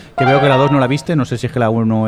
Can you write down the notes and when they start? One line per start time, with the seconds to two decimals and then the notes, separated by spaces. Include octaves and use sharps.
0.18 F5
0.26 G5
0.34 C#5
0.43 E5
0.51 A#5